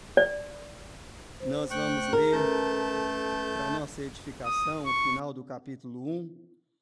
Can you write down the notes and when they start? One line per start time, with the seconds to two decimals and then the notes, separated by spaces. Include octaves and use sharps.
0.17 D5
1.40 C5
1.71 A3 C5 G5 C#6 F#6
2.13 G#4 A#4
2.33 A3 C#4 A4 B4 A5 G6
4.45 D#6
4.86 C#6